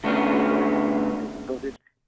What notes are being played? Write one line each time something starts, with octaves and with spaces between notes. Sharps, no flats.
D3 A3 B3 C#4 D4